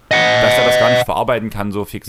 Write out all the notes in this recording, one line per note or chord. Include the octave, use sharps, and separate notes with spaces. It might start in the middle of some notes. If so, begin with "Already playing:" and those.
D#5 F#5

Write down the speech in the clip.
dass er das gar nicht verarbeiten kann, so fix.